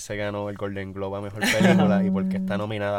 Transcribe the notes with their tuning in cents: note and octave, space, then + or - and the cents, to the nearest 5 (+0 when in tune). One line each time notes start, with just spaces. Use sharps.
F#3 +35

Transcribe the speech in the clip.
se ganó el Golden Globe a Mejor Película y por qué está nominada